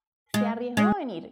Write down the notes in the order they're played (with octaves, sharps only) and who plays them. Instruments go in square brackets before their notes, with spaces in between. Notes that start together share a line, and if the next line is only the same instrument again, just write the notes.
[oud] G#3
G#3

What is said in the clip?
se arriesgó en ir.